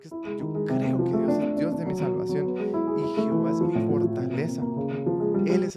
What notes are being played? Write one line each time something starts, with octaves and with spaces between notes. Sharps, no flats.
E4
G#3
D#3
G#3
C3
C3
F3
A3
D4
D4
D4
D4
F#3
F#3
F#3
F#3
B3
G#3
E4
G#4
E4
A3
E3
E4
F3
A2
F3
F3
C3
A#3
C3
A#3
C#3
C#3
F3
G#3
G3
G3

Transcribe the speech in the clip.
que yo creo que Dios es Dios de mi salvación y Jehová es mi fortaleza. Él es,